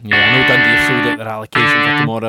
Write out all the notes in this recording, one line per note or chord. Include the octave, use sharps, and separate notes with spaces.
D4 F#4
D3 D4